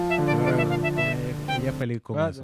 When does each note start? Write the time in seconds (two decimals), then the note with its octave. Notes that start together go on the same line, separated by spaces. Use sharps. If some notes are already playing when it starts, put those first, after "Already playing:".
Already playing: F3 F4
0.10 E5
0.18 D3 D4
0.27 D5
0.45 D5
0.57 E5
0.70 F5
0.83 E5
0.96 E5
1.47 C4 G5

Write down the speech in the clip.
Yo creo que con, ella, ella es feliz con ¿Tú eso.